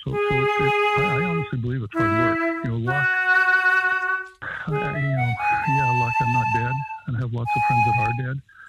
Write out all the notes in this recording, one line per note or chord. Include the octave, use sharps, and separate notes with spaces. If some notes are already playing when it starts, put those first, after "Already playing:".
G#4
E4
F#4
G#4
E5
F#5
G#5
A5
G#5